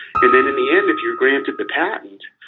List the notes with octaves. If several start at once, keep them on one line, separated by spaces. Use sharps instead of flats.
D#6 E6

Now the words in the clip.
And then in the end, if you're granted the patent,